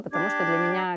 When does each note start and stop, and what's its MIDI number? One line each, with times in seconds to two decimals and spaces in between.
0.12 0.80 62
0.12 0.80 67
0.12 0.80 86
0.12 0.80 92